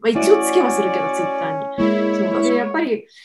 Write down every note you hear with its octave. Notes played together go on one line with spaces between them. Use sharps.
A3 C#4 E4 F#4 D5
G#3 A#3 E4 C#5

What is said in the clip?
まあ、一応つけはするけど、ツイッターに。そうでやっぱり